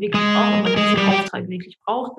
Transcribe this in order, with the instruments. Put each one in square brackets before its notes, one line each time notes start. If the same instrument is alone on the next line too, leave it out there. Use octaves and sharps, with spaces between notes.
[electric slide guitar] G#3 G#4
A#4
G#3 G#4
G3 G4
G4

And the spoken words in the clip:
wirklich braucht, ob man diesen Auftrag wirklich braucht.